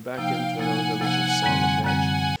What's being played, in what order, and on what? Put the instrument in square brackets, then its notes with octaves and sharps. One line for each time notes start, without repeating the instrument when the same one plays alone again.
[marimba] C3 F3 A#3 D#4 [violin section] F5 G5
[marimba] C3 F3 A#3 D#4 [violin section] F#5 G#5
[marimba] C3 F3 A#3 D#4 [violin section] F#5 G#5
[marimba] F#2 D3 G3 C4
[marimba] F#2 D3 G3 C4 [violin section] F#5 G#5